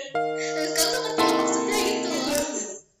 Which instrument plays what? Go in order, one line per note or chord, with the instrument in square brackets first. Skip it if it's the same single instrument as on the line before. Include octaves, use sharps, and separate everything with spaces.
[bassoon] D#3 [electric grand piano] F5
[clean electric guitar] D#2 C3 D#4 [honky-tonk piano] E4 A4 C6 [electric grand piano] F#5